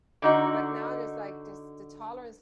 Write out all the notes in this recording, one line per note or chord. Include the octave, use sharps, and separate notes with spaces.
D3 D#4 F#4